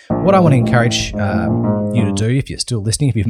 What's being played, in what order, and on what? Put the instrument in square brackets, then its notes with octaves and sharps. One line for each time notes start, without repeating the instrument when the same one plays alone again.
[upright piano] A#1 A#2
G#2
A#1 A#2
A1 A2
A1 A2
G#2
A1 A2
A#1 A#2
G#2
G#2
G2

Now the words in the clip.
what I want to encourage um, you to do, if you're still listening, if you've